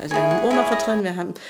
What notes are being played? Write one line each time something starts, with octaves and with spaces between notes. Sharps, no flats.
E4 G#4 C#5 G#5
F#5
E4 G#4 C#5 E5
D#5